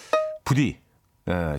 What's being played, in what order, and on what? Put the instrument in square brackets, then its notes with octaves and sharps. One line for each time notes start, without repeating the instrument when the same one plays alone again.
[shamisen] D#5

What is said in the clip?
부디 예,